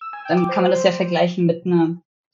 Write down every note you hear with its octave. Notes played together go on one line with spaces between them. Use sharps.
E6
G#5
G5
D6
C5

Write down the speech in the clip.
dann kann man das ja vergleichen mit einer